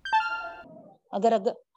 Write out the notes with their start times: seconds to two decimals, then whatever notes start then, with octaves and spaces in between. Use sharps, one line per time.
0.05 G6
0.13 A5
0.20 F6